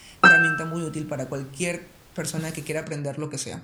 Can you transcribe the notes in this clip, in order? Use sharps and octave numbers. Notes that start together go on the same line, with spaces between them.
E6 G6